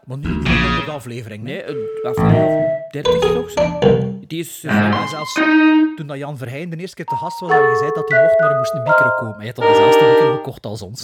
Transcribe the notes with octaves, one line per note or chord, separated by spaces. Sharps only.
D2
A#1 C#3
A4
A1
D#3 E5
B4
G#4
D4
C2
G#2
C6
D#4
A#5
G#4 A4 F#5 C#6 A6
E5 F#6 B6
D#6 F#6
C5 D#5 A#5 C6 F6
D4 D#4 G4 A#4